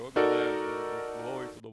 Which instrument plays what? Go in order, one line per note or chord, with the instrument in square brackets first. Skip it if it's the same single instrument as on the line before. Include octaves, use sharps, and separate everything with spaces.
[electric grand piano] D#4 F#4 A4 A#4 D5